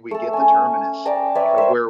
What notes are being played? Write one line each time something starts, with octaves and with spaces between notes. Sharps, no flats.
A3 A4
C#4 G#5
D5 G5 A5 A#5
B4 C#5 D5 E5
A#4 C5 E5